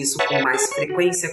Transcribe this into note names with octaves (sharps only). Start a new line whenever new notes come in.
B4 C#5 E5 F#5 A5
G#4 A5
C#5 C#6
F#4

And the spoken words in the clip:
isso com mais frequência,